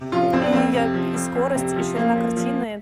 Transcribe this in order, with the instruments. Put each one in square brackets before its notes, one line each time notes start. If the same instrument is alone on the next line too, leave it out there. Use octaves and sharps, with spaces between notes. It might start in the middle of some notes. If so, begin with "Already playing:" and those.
Already playing: [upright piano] C3
F3 F4
F2 C4
D4
F2 C4
C3
F3
F2
F2
C3
F3
F2 A#3
F3
F3